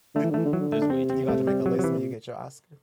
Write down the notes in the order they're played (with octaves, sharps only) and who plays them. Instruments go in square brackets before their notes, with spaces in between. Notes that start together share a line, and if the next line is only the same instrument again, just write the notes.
[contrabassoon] D3 [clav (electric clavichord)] A3
[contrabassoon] E3
D3
[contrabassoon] E3 [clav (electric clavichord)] A3
[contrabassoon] D3
[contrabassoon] E3 [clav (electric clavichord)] F#3
[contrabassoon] D3
[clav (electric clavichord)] A3
D4
[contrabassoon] C3 [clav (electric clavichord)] C4
[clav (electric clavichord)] C4
A3
G3
F#3
F#3
E3